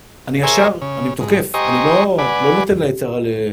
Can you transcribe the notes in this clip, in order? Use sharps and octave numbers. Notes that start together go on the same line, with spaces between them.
G#4 A#4 C5 C#5 E5 G#5
C#3
G#2
G4 C5 D#5 G#5 A#5 C#6
B4 D5 F#5 G#5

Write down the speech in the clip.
אני ישר, אני תוקף, אני לא, לא נותן ליצרה